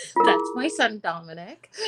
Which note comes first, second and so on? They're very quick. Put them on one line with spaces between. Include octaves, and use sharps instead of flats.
F4 A#4 E4 G#4